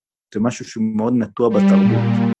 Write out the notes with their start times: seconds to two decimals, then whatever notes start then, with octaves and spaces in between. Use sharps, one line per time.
1.49 G3
1.82 A#2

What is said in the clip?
זה משהו שהוא מאוד נטוע בתרבות,